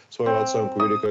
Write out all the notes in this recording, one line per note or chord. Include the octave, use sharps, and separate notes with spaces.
C4
D#6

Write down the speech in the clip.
свою оценку Великой